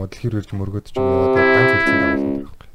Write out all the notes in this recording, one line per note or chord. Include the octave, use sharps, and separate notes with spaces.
C3
E4
C#2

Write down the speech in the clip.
уу дэлхийр ирж мөргөөд ч юм уу яваад яг ганц үлдсэн дагуулна тэр байхгүй.